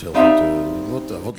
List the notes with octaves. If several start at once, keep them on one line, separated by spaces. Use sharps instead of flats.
G3 C4 D#4 E5 F5